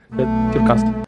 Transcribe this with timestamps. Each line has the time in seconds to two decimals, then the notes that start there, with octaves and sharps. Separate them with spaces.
0.12 B1 A3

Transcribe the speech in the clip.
der Türkcast.